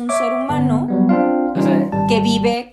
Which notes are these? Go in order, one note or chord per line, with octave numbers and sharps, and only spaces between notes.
C#5 E5 D6
G1 B3
F#3 G3 B3
C4 D4 F4 F5
E3 G3 C#4 D#4 F4
G#1 G3 A5